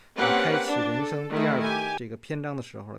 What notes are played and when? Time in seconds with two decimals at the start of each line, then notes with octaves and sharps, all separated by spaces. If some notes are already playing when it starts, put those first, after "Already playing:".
0.16 A#3 C4 C#4 G4 B4 F#5
0.66 D4
0.98 A4
1.32 D#3 A3 E4 G#4
1.63 G4 G#5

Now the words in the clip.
啊开启人生第二这个篇章的时候了。